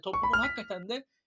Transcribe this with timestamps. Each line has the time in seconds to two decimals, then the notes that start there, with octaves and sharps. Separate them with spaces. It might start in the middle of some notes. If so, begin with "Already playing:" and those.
0.13 C#6
0.23 B5
0.33 F6
0.43 B6